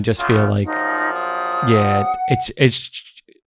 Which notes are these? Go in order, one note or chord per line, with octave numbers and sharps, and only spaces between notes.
F#2 C#3 F4
A#1 F#2 F3 D#4
D#6
F#5